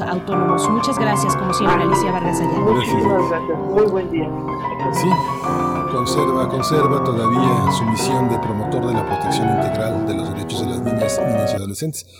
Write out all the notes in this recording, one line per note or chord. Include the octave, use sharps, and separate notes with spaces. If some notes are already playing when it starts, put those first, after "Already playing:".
A1
G2 D3 G3 D6
C#6
E1 C6
D6
D#2 C#3
C6
D2 C#6
D6
C#3 E3 G3
C6
F1 B5
A#5
F2 C3 E3 A5
A#5
C#2 C6
B5
C3 E3 G3 A#5
B5
F1 C6
D#2 D3 G3
C2
C3 D#3
E1 C6
B5
D#2 C#3 A#5
B5
F1 B5
C#6
F2 D3 F3 D6
D6
D2 D6
C#6
C3 F3
C6
G1
D6
F2 C3
C#6
F#1
C#6
F#2 C#3 F#3
C6
B1 B5
B5
B2 G3
A#5
D2
D3 F3
D#2 A5
G#5
C#3 E3 G3 G5
F#5
B1 E5
A2 E3
E2
B2 F#3
C2 D#5
C#5
B2 F#3 D5
D#5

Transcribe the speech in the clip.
autónomos. Muchas gracias, como siempre, Alicia Vargas Ayala. Muchísimas gracias. Muy buen día. sí. Conserva, conserva todavía su misión de promotor de la protección integral de los derechos de las niñas, niños y adolescentes.